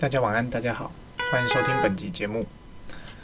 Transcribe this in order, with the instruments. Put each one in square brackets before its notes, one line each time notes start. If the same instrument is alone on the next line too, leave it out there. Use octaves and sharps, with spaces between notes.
[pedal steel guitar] B4
[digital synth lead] G#4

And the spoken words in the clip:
大家晚安，大家好，欢迎收听本集节目。